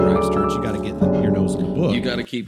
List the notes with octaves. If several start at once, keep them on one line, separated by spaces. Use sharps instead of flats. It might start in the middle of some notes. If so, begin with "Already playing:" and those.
Already playing: D2 C#3 F#3 A3 D4 E6
D6
E6
D6
G1 F#2 C#3 G3 D4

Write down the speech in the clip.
Rives Church. You got to get in the, your nose in the book You got to keep